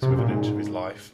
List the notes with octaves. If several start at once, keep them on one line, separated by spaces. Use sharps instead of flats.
C3
F#2
A#2
G#2